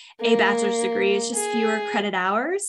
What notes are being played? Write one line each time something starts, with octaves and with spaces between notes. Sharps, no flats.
A#3
G#4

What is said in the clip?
a bachelor's degree. It's just fewer credit hours.